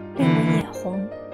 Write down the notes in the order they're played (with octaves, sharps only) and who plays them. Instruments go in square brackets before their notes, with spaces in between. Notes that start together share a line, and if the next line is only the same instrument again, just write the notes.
[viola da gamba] D3 E3